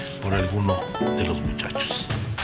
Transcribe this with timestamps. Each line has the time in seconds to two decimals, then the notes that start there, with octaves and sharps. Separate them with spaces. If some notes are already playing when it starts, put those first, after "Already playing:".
Already playing: C#3 F#3 C#4 F#4
0.32 F5
0.39 D5
0.69 C#5
0.82 B4
0.94 A4
1.00 B2 A3 D4 F#4
1.07 B4
1.75 C#4
1.91 B3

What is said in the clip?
por alguno de los muchachos.